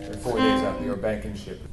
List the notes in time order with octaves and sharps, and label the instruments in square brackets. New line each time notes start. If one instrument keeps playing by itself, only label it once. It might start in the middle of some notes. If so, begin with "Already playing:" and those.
Already playing: [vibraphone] D#4 B4 D5 F5
[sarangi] C4
[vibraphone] B3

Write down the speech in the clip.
Or four days out the Urbankan ship?